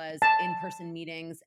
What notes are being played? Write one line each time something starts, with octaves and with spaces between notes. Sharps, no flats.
A5